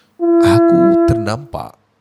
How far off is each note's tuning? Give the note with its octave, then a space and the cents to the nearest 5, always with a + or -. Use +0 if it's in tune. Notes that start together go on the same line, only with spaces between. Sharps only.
E4 +40